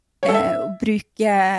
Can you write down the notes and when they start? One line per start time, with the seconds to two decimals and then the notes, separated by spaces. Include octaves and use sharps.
0.23 C#5
0.28 A4
0.34 E5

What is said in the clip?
eh, å bruke